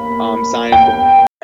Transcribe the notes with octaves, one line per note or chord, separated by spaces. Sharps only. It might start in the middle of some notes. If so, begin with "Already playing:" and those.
Already playing: A#3 B5
G5